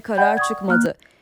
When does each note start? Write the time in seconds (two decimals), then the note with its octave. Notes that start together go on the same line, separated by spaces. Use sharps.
0.17 D5 F#5 G5 B5 G6
0.37 C#6 D#6 G#6
0.69 A#3 F6 F#6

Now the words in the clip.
karar çıkmadı.